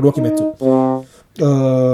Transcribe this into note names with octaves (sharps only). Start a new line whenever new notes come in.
D#4
C3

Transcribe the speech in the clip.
dua Kimetsu. Eh,